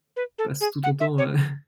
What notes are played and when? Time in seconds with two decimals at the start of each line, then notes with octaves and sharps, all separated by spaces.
0.16 B4
0.38 A4
0.61 G#4
0.84 F#5
1.00 E5
1.18 C#5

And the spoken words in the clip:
passes tout ton temps euh,